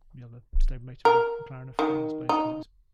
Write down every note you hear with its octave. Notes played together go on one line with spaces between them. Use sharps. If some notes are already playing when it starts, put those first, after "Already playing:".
A#4
D#3
D#4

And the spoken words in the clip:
the other stabilator for McLaren F1, I suppose, because it was